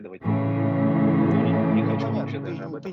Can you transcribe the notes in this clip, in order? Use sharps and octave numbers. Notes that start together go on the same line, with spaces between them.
A2 C#3 E3